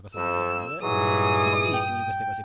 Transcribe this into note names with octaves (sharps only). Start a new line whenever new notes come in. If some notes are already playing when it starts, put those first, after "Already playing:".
F2 E6
G2 A#2 E3 F#3 D#4 G#4 D#6
G5